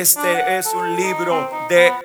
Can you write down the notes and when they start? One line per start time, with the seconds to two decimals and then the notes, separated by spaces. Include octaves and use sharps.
0.17 D4
0.34 F#5
0.65 A4
1.03 D#4
1.30 C4
1.52 D#4
1.77 B3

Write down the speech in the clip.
este es un libro de